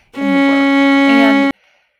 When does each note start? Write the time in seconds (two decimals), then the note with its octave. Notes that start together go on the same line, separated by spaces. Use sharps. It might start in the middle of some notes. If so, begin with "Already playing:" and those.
0.19 C#4